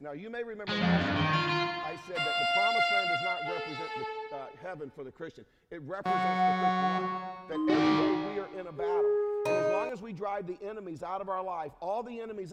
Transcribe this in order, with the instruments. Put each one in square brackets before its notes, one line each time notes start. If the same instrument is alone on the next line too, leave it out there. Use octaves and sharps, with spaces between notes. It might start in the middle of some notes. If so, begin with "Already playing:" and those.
[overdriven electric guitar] G#3
F2
G2
D#3
F4
F4
[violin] F5
A4
[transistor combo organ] F#3 [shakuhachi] F#5
[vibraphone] D#4 C6
[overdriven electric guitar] F#4 D5
[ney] G#4
[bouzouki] D#4